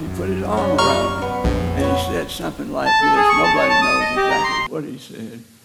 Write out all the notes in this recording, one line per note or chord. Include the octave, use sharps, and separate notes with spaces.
F#2
C#4 D4 F#4
G3 D#4 F4 A#5 C#6 F6
B3
A#1 F2 A#2 F3
B3 C#5
A5
A4
G#4
C#6
A5
C#5
A5
D#6
D#5
G4
A#5
C6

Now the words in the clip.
He put his arm around him and he said something like this. Nobody knows exactly what he said,